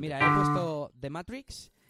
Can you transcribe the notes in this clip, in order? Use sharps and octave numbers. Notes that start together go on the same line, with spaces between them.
D3 G4